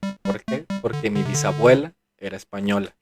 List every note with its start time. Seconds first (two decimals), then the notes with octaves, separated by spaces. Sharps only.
0.03 G3
0.26 G3
0.48 A3
0.70 G3
0.93 D3
1.15 D3
1.25 C3
1.34 D3